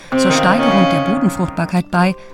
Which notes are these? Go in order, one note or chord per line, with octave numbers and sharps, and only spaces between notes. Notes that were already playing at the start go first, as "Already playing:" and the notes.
C3 C4
D#3
C#3
D#3 C#4
C#3
C#3